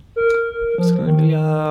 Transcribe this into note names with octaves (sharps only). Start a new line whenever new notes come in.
A#4
F3
D#3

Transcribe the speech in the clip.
Skulle ni vilja